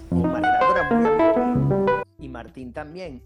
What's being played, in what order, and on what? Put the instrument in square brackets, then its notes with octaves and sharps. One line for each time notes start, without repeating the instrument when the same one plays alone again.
[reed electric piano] F2
D#4
F#5
C5
G#6
A#3
A4
E4
B3
C#2
G3
B4